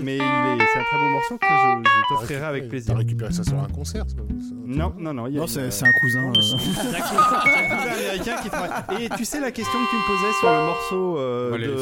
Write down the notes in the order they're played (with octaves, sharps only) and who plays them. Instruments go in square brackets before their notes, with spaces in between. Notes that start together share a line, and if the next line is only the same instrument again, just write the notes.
[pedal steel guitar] D4
A4
A#4
G4
C#5
B5
[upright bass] A#2
F3
C#3
E2
C2
B3
D#2
[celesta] A#6
G7
D#6
C#7
[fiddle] G4 C6
[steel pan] A#4 F5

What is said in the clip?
mais il est, c'est un très beau morceau que je, je t'offrirai avec plaisir. T'as récupéré ça sur un concert Non, non, non. Non, c'est euh, c'est un cousin. euh, C'est un c'est un cousin américain qui travaille. Et tu sais la question que tu me posais sur le morceau euh, les